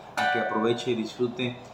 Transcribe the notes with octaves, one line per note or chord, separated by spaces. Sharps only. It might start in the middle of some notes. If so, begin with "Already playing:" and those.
D5 F#5 G5 B5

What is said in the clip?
a que aproveche y disfrute